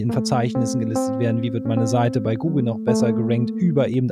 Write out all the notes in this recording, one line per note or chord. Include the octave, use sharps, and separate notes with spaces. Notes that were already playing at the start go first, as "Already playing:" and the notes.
A#3
A3
C4
C4
C#4
C4
F#3
A3
A3
A#3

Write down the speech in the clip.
in Verzeichnissen gelistet werden, wie wird meine Seite bei Google noch besser gerankt über eben